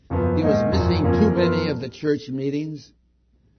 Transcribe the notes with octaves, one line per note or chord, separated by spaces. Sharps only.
F#1 F#2 F3 B3
G#2 D#3 A#3 D#4
G#1 F#2 F3
F#1 F2 F3 A#3 C#4
F#2 F3 B3 F4 A#4